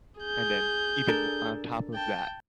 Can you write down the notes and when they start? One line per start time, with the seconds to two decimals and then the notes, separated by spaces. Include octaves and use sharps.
0.20 G#4 G6
1.08 D4 A4 A#4
1.94 G5 A5